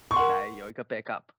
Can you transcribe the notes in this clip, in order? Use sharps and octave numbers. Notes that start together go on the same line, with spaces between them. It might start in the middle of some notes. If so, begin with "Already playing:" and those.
A#4 F#5 C6 C#6